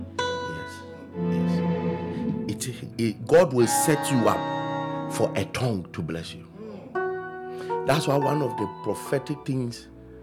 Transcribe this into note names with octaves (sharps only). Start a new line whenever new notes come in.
B4
B2 F3 A4 B4
D#3 C#4 G5 G#5 A#5
F#4
A#4
A5
B5
D6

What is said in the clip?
Yes, yes. It, it, God will set you up for a tongue to bless you. That's why one of the prophetic things